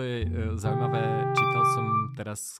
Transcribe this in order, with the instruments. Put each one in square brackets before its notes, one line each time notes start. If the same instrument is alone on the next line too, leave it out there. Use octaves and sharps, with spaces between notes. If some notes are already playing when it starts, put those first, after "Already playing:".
[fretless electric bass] F2 A#3
[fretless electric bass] C3 D#3 [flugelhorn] G4
[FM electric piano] D6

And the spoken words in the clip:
je e, zaujímavé. Čítal som teraz